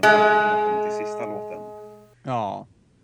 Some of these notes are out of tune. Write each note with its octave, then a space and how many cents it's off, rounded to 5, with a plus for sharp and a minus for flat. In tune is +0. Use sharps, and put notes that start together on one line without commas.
G#3 +25